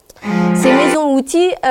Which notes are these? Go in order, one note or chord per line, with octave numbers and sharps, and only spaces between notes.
F3 G#3
C4 F4 G4 A4 B4 D5